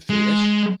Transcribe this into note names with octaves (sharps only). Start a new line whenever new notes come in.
G#3